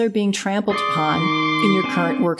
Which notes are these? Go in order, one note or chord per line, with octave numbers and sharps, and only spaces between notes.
G#4 D5 C6 D6 D#6
D#3
C4 D4 G#5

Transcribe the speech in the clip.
are being trampled upon in your current work